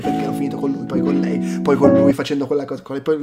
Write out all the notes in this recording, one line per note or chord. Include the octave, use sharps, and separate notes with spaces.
E3 A3 C#4 F#5
F#3 B3 E4
A2 F#3 C#4 E4 C#5